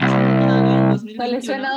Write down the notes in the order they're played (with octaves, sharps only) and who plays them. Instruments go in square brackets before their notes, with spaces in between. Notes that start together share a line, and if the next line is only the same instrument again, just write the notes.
[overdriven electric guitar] C2